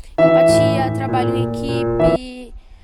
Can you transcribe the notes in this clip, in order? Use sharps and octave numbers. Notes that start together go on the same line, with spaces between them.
E3 E5
A2
A2
A#2
A#2
A#2
E3 E5